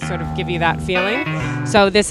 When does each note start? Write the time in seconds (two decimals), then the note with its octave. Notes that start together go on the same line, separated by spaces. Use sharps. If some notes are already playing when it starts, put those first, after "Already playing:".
0.02 D#2
0.95 B3 D5
1.14 E4 F#4
1.26 D#3
1.40 B2 D3